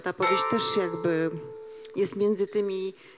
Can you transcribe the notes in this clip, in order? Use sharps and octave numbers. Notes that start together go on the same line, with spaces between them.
A4 C5 A#5 D6